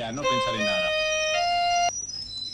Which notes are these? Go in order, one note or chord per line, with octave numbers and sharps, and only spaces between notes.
C5
D#5
F5